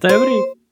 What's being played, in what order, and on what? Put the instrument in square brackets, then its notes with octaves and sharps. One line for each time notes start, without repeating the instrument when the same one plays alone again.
[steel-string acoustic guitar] C5